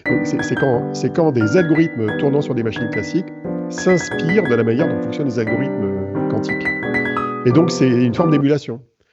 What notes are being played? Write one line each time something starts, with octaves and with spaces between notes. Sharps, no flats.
D#3 B3 D4 B6
G#6
G6
D3 G3 B3 D4
D#3 B3 D4 F6
G#6
B6
D#3 G3 B3 G#6
D#3 B3 D4 G#6
B6
F3 B3 D4
G#6
B6
G#6
B2 G#3 D4 G#6
B6
G#6
F3 B3 D4 G#6
C3 G3 D4 B6
D#3 G3 C4
B6
B6
B2 G#3 D4 G#6
B6
G#6
D#6
C3 F3 B3 D6
D#3 G3 B3 D6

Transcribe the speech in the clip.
C'est quand, quand des algorithmes tournant sur des machines classiques s'inspirent de la manière dont fonctionnent les algorithmes quantiques. Et donc, c'est une forme d'émulation.